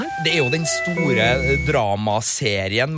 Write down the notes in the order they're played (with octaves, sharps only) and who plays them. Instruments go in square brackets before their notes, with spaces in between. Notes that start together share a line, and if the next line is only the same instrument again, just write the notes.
[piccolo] G5
[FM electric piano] F#4 [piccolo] E7
[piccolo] E5
[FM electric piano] F#3 B4 [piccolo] C#7
[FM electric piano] C#2 E3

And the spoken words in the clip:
her. Det er jo den store eh, dramaserien